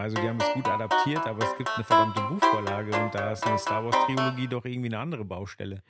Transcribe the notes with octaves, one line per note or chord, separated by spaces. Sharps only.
F3
A#3 D4
B3
D#4 F#4
E3
G3 C4
A3
C4 E4
C4
E4 G4 C5
G3
A#3 D4 F4
C#3
E3 G3
E3
G3 C4 D#4
A3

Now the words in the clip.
Also die haben das gut adaptiert, aber es gibt eine verdammte Buchvorlage und da ist eine Star Wars Trilogie doch irgendwie eine andere Baustelle.